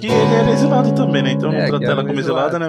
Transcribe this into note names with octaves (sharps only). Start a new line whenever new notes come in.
D3 G#3 C#4 F#4 B4 C5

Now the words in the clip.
que ele era exilado também, né? Então é, não tratar ela como exilada, né?